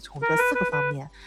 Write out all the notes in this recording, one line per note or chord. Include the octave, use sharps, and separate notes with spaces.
A#4
B4
B4
B4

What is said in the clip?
从这四个方面